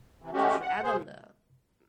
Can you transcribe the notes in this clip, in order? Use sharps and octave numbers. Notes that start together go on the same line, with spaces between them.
C3 E3
G#3 A3 C#4 F#4 G4
F#5
G#4 C5